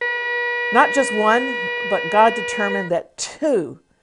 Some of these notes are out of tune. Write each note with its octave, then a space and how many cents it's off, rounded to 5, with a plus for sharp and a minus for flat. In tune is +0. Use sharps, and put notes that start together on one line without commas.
B4 -40